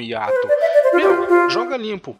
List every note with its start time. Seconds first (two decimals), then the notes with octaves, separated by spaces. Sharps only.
0.27 C5
0.36 B4
0.48 D5
0.61 E5
0.74 D5
0.83 C5
0.93 F4
1.02 G4
1.10 F4
1.29 F4